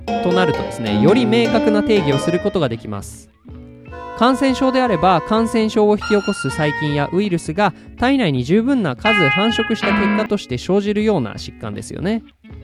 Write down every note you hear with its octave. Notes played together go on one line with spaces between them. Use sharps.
A#3
A#4
G3
G#2
B2
D4
D3
D#5
F4 B4
F6
A#4
G#4
G3 G#3 A#3 E4 F4 C5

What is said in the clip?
となるとですねより明確な定義をすることができます。感染症であれば感染症を引き起こす細菌やウイルスが体内に十分な数繁殖した結果として生じるような疾患ですよね。